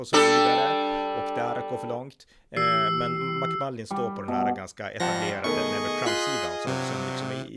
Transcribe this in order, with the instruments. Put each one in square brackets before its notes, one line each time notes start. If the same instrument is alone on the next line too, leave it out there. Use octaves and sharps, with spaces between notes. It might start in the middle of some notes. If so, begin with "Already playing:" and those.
[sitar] G3 D4 A4
[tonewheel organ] E3 G4 [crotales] E6 C7
[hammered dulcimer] G3
B2
[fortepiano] F2 F#5 A5 [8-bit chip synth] F3 A#6 [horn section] G3 C4 C#4
[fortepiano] B2 D#3 A3 [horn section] G#4 D#5 [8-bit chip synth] C#6
[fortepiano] F4 [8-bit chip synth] C6 F#6 B6
[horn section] G2 F#3 [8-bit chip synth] C3